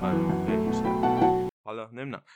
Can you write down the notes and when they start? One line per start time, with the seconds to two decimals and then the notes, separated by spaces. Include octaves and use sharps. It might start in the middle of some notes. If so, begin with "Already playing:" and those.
Already playing: F#2 B3 F#5 A5
0.12 E3
0.30 F#2
0.48 A3
0.67 B2
0.73 A5
0.85 F#3 G5 B5
1.03 B2 F#5 A5
1.17 G5
1.21 F#3 F#5 A5